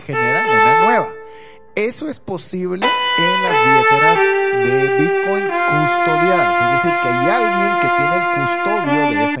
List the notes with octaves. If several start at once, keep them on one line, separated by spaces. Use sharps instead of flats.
A4
A4
B4
A4
G4
F4
F4
D4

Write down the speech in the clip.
generan una nueva. Eso es posible en las billeteras de Bitcoin custodiadas, es decir, que hay alguien que tiene el custodio de esa